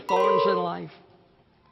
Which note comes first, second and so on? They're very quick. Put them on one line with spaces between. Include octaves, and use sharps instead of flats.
B5 A#4 C#5 C6 A4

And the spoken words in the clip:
thorns in life?